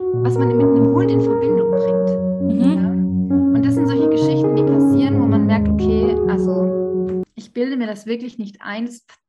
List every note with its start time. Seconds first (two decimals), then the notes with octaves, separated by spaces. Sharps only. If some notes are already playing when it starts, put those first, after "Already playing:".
Already playing: F#4
0.14 A#2
0.36 A#4
0.59 C#4
0.82 A#2
1.05 G#4
1.27 A#4
1.49 F#3
1.73 C#5
1.94 F#3
2.18 F#2
2.41 C#4
2.62 F#3
2.86 F#2
3.08 F#2
3.31 C#4
3.54 A#2
3.77 A#4
3.99 D#4
4.22 C#3
4.44 G#4
4.67 C#4
4.90 G#2
5.13 G#2
5.35 G#3
5.57 D#2
5.80 F#4
6.03 G#4
6.26 F#3
6.48 C#5
6.71 F#4
6.94 F#3